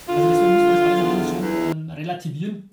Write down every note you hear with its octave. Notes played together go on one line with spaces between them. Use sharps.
D3 F4
D3
E2
E2